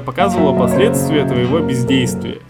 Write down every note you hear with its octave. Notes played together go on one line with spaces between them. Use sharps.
F#1 F5
F#3 E5
F#1 D#5
C#5
C#3 C5
C#3
F#3
F#1
F#1
A#4
F#1
F#1 A4
F#1